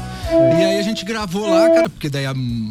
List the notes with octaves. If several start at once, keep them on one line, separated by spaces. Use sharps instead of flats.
E4
E4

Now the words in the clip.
E aí a gente gravou lá, cara, porque daí a,